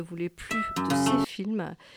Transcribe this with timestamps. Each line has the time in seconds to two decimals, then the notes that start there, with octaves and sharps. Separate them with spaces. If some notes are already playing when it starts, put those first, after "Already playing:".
0.51 E5
0.76 F#2
0.90 C#3
1.06 A3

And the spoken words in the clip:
voulaient plus de ces films